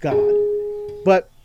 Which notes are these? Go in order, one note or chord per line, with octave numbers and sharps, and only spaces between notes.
G#4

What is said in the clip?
God. But